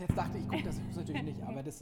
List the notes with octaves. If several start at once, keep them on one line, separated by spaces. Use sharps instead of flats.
G2 B2 D#3 F3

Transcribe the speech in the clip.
jetzt dachte, ich gucke das guck's natürlich nicht. Aber das